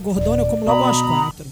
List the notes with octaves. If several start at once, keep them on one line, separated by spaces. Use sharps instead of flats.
D#1 D5
B2 A#5 B5 D#6